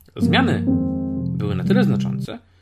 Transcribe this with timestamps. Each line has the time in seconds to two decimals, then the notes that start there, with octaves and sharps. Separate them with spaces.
0.19 G2 F3 A#3
0.67 F2 D#3 G#3 C4
1.15 F2 C3 F3
1.63 C3 D#3 G3